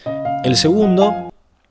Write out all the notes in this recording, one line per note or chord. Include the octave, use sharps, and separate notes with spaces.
C#3 D#5
C#3 F5
F#2
F3
F#2 D#5 F#5
F3 F5 G#5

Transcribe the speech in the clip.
El segundo